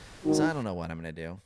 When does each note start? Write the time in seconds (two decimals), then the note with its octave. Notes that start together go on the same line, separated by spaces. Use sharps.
0.24 G#2 D#3 F#3 D#4
0.41 D#4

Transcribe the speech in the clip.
So I don't know what I'm going to do.